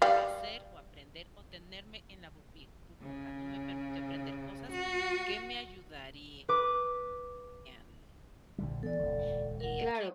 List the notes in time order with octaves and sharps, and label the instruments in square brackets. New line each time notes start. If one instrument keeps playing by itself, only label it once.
[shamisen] G3 F5
[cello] C#3
F#4
[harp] B4 D6
[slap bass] A#1 D3 G3
[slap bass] E3 B3 [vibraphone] A4 D5
[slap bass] D#1 C#2
[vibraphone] A#4 F#5